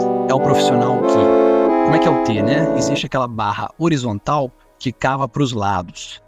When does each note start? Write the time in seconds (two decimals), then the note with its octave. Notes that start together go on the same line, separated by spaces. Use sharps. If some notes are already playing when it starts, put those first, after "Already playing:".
Already playing: B2 G3 B3
0.35 D3 G3 B3 D4
1.01 A3 C#4 F4 A4 C5
1.65 C4 E4 G#4
2.30 C#3 E3 A3 D4